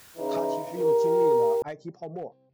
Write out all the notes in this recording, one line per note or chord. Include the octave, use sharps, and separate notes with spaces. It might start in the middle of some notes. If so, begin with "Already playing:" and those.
C#3 E3 D#4
G4 A#4